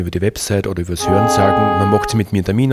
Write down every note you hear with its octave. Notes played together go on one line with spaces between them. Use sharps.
F2 G#4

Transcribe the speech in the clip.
über die Website oder übers Hören sagen. Man macht sie mit mir einen Termin